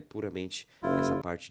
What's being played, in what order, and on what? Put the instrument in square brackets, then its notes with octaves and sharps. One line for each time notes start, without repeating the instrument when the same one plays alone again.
[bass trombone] F#1 [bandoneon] E4 F4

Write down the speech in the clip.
puramente essa parte